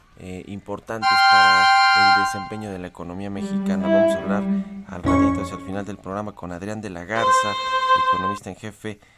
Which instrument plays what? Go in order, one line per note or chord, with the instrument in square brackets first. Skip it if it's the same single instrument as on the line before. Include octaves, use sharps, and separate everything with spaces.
[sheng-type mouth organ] G5 C6 F6
[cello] G3
E4
G3
[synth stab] A1 F2 C#4 C#6
[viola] C5